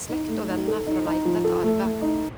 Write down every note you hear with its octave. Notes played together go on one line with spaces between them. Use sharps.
D#4
A3
D#4
A4
D#4
D#4
F3
A4
A3
A3
D#4